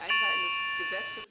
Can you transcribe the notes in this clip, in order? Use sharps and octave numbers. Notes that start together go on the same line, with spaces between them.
C#6 A6 D7 F7 F#7